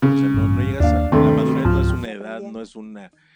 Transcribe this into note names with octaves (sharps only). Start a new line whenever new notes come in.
C#3
A1 G2
D#2 A#3 D4 F5
G2 C3 D#3 A3
C#2 G#2 F3